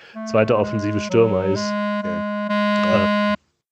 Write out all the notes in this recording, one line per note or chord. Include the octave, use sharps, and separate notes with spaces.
A3
G#3
F#3
G#3
G#3
G#3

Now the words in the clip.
zweite offensive Stürmer ist. Okay. Ja. Äh,